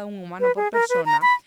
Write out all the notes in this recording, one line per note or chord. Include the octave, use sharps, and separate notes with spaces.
B4
G#4
A#4
B4
A#5
B5